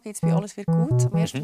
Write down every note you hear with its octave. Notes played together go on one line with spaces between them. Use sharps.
E3
E3
B2
E3